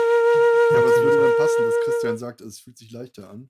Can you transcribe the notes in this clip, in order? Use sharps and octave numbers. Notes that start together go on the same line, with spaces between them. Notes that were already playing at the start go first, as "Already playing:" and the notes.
Already playing: A#4